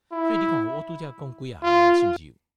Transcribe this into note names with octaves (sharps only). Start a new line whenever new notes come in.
E4
F4